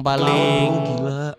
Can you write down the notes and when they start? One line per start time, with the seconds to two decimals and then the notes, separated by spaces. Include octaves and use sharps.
0.18 E3
0.27 G3
0.37 A3